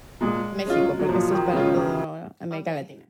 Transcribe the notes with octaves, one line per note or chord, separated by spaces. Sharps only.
A#2 G#3
G#3 C#4 F4
F#3
F#3
A#2 F3
D#3
C#3 G#3 C#4 F4
D#3